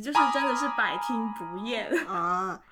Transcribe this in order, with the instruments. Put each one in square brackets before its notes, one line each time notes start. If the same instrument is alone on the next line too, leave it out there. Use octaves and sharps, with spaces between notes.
[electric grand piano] G#5 A#5 B5 D6 D#6 F6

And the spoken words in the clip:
就是真的是百听不厌啊！